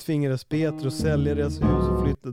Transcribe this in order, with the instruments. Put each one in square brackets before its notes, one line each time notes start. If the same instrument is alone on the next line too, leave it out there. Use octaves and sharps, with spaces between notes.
[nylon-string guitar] D#3
[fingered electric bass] E2 D3 A3
[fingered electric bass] C2 F#3 [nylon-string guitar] G#2 B2 F3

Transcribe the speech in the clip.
tvingades Peter att sälja deras hus och flytta